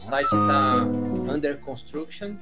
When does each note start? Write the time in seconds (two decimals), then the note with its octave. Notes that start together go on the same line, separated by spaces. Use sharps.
0.23 E6
0.31 G#2 D#6
0.71 B3
1.12 F#3